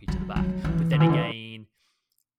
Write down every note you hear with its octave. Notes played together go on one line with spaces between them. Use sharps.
F#3
F#3
E3
D3
E3
D3